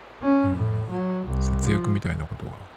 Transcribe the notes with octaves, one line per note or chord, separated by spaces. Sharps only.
C#4
A2
F#3
C2
F3